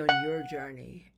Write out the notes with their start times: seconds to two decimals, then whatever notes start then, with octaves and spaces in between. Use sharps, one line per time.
0.09 F#5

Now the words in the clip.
on your journey.